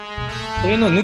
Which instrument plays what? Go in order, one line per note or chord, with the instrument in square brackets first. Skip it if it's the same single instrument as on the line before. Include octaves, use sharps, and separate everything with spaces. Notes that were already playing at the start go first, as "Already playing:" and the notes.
Already playing: [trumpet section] G#3
[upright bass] B2
[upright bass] A#2 [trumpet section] A3
[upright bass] G2
[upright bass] A2 [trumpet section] A#3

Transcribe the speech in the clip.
そういうのを抜ゃん。